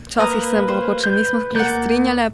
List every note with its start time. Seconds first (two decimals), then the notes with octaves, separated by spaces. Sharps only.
0.19 A#3 B4 A#5 D#6
0.68 C5
1.04 G6
1.55 A#3 A#4 D5 F#5 G6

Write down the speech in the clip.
včasih, se mogoče nismo jih strinjali,